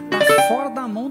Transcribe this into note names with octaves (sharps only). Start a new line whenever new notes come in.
F#4
D5
A4
G5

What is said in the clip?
está fora da mão